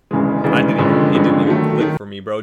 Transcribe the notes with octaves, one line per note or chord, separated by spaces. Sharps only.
E1 D2 C#3 E3 G#3
E1 D2 C#3 E3 G#3
A1 G2 D3 F3 G#3
A1 G2 D3 F3 G#3
D#3 F#3 A3
D#3